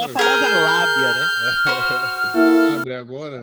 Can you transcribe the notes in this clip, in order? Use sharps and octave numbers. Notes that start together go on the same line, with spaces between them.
G#4 A#4 F6 G6
F#4 C5
A#3 E4 A4